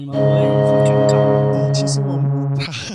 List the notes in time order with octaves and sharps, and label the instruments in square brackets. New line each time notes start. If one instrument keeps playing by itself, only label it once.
[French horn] G#2 [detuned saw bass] C#3 [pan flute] D#5